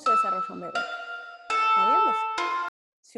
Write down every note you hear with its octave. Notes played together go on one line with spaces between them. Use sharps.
E6
F5
A4
F4